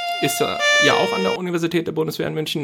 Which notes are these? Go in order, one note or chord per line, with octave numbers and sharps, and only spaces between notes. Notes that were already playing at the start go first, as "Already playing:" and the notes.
Already playing: F5
D5
A#4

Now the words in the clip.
ist ja auch an der Universität der Bundeswehr in München.